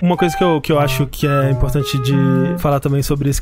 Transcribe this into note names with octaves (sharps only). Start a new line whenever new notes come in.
G5
C3
E6
B2
G#4
F3